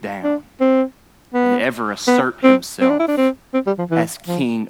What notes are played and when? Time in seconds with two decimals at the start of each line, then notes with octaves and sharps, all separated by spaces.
0.24 D4
0.60 C4
1.34 B3
2.07 B3
2.44 C4
2.81 C4
2.89 D4
2.99 E4
3.08 D4
3.17 C4
3.54 C4
3.67 G3
3.78 F3
3.91 E3
4.27 F3